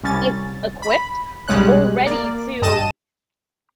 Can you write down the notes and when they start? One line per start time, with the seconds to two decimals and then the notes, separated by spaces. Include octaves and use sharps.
0.03 C2 C#4 A6
0.82 B5
1.48 B1 G3 G#3 C#4 F#6
2.06 A#3 D5
2.62 G2 D#5 A5 D#7 E7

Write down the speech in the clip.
e- equipped or ready to